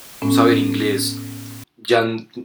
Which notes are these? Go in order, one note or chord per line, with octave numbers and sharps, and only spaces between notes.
A2 G#3 B3 C#4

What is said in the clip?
saber inglés ya